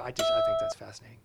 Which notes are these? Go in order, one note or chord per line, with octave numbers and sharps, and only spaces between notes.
E5